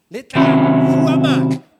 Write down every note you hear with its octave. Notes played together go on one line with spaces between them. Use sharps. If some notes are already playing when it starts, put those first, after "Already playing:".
C3 D#3 F#3 C#4 E4